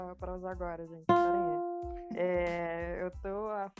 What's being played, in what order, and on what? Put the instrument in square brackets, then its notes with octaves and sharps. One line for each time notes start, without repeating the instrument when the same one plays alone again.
[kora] F4